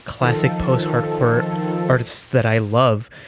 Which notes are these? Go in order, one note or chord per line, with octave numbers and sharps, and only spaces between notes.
D#3 F3 A4